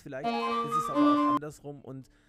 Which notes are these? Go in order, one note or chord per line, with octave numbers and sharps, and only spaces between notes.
A#3 F5
G#5
C6
D6
D#6
D6
D4 C6
D6
C6